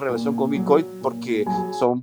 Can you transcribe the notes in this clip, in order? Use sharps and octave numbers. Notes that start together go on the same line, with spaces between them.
A#2
F#3
A#2
F#3 G#4 G#5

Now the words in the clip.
relación con Bitcoin porque son